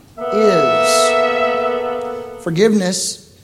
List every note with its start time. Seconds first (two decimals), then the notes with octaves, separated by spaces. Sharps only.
0.19 A#3 B3 A4 E5